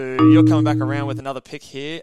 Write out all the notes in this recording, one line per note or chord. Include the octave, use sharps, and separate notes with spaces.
A#2 D#4